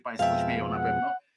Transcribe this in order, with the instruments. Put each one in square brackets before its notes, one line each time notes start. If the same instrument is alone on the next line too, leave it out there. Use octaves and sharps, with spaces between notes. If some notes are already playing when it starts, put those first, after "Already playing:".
[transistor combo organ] F2 B2 G#3 [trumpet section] C4 G5 A5 [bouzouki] E5 F5
[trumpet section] F#5